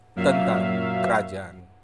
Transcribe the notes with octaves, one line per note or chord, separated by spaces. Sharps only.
F#2 A#2 F#3 E5 F5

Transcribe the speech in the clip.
tentang kerajaan